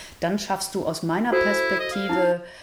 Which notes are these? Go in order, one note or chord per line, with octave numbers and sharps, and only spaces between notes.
E4 F#4 A4 C5
D#5
F5
D#4 E4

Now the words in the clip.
dann schaffst du aus meiner Perspektive